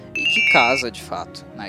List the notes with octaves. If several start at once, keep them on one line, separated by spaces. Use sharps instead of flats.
E7
F7
D7
C#7